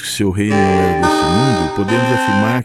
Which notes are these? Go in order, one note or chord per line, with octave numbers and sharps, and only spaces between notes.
D3 G4 G5
D#4
C4 C5 A5